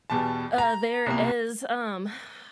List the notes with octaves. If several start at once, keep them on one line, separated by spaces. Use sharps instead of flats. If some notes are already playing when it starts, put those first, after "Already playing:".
E2 B2 G3 A5
A#5
C2 B2 G3 A#3